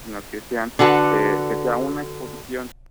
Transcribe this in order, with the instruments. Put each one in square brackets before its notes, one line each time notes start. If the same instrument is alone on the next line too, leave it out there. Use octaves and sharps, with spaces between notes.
[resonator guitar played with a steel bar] D3 F#4 A4 B4